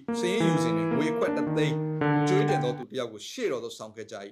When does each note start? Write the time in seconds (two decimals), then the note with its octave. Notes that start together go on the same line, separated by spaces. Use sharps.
0.08 A#3
0.40 E3
0.91 A#3
1.28 D4
1.47 D#3
2.01 D3
2.49 G5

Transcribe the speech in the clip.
စည်ရင်ယူစဉ်တွင်ငွေခွက်တသိန်းအကျွေးတင်သောသူတစ်ယောက်ကိုရှေ့တော်သို့ဆောင်ခဲ့ကြ၏